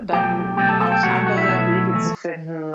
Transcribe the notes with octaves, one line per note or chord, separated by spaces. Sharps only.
B2 F#3 A3 G4 G5
B2 F#3 A3 G4 G5
A4 A5
A4 A5
G4 G5
B2 F#3 A3 F#4 F#5
F#4 F#5
E4 E5
B2 F#3 A3
E3 A3